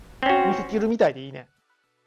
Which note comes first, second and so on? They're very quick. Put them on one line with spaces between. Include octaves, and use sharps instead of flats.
C4 C#4 F#4